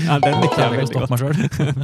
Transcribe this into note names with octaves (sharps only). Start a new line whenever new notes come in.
F#5
A#4
B4
E4
A#4